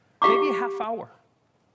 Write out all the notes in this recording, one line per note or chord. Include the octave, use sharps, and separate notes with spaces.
G4 F5 C#6 D6